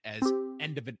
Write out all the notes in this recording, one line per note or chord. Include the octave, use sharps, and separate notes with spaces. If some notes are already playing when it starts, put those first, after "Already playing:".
C4 G4